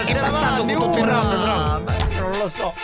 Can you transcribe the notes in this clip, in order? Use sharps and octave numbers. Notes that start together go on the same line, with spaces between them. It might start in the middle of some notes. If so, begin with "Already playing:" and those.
Already playing: A2
E3
A2
E3
A2
E3
A2
A3
E3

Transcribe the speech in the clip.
È C'era bastato avanti con tutto il robe, però. Beh, non lo so.